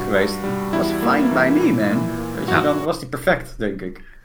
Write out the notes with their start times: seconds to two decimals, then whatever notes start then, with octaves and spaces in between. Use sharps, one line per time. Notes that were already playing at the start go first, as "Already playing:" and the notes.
Already playing: G2 F#4
0.15 G2
0.44 G3
0.73 E2 E4
1.03 A#3
1.31 E3
1.61 A#2
1.90 A#2
2.18 A#3
2.48 F#2 F#4